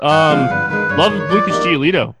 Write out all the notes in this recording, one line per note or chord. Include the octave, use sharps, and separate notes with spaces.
G2 F#5
D3 F3 G#3 C4 F5
G2 B4
D#3 G#3 B4
G2 C#5
D#3 G#3
C#5
F3 D5
A#3 D#4 G4 D5